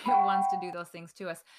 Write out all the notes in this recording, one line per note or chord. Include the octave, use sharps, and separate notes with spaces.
F#5 G5 B5 C#6